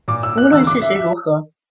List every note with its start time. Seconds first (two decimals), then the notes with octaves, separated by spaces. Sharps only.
0.08 A#2 D6
0.23 E6
0.38 F#6
0.52 E2 E6
0.56 D3
0.67 D6
0.82 E5
0.96 E5